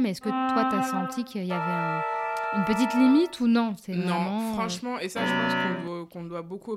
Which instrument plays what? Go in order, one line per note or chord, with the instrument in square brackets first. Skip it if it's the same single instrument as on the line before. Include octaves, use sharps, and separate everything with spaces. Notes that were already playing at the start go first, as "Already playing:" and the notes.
[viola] C4
[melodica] A#4 D5 E5 A5
[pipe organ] C3 D5 [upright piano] F#3 B3 C#4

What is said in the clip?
Mais est-ce que toi, tu as senti qu'il y avait un- une petite limite ou non? C'est Non, vraiment, euh, franchement, et ça, je pense qu'on doit, qu'on doit beaucoup au